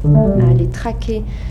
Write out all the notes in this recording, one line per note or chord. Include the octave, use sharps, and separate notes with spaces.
D3
A3
G3
B2